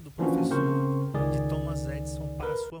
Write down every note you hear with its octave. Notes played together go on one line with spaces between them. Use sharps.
E3 F3 A#3 C#4 D4 F#4
C#3 C4 A#4 C5 C#6
C#2 D#3 G#4 D5
A#4 B4